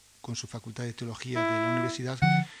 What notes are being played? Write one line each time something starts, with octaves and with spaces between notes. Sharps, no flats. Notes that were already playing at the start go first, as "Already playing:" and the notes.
E4
D3 F3 F#5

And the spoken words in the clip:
con su facultad de teología de la universidad,